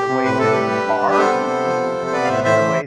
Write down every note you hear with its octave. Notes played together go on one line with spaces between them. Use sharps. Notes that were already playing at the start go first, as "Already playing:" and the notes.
Already playing: G4
C3
A2 B4
A2 A4
G3 G4 B4
G3
D4
G3
B4
B3 A4 C5
C3
B3
F3
C3
C3
C5
B3 B4 D5
F5
A2 C5 E5
A2 C5 E5
E3